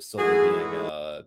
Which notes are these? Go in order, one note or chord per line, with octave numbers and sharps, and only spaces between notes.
G#2 E3 A3 F#4 G#4